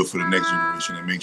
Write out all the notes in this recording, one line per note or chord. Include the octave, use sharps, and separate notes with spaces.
E4
E4
E4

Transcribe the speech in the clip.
it for the next generation and make